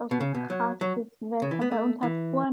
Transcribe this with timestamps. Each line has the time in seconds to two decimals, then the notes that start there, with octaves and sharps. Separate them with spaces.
0.11 B2
0.20 C#3
0.35 B2
0.50 F#3
0.81 F#3
1.42 C#3
1.51 E3
1.61 B3
1.71 A3
2.03 E3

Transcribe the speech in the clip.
auch so krasses Wetter? Bei uns hat es vorher